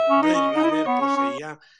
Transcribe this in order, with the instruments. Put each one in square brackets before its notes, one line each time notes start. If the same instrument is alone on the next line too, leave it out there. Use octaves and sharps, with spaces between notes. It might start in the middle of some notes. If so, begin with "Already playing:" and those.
Already playing: [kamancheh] E5
[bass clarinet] C#4
[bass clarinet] D#4 [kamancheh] D#5
[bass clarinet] C#4
D#4
E4
D#4
[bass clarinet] B3 [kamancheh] C#5
[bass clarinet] C#4
C#4